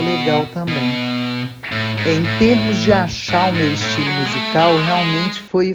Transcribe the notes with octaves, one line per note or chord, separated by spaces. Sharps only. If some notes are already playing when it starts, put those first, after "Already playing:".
Already playing: B2
B2
A2
G#2
A2
G#2
G#2
A2
G#3
F#3
G#3
A3
G#3
A3
G#3
A3
G#3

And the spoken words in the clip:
legal também. É, em termos de achar o meu estilo musical, realmente foi,